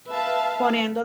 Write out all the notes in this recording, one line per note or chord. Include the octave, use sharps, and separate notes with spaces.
B4 E5 F5 A5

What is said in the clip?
Poniendo